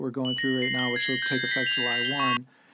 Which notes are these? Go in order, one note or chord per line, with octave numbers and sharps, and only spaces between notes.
F#7
A#6
C7
G7
G#6
G6
B6
F7
F7
G7
C#6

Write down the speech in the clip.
we're going through right now, which will take effect July one.